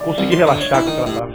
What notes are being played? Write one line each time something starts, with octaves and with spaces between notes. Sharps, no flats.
C2
C6
D3
C#5
E4
D#3
A2